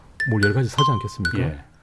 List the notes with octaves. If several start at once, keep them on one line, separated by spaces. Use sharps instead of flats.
A6
F#6
C6
F#6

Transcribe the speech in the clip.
뭘 여러 가지 사지 않겠습니까? 예.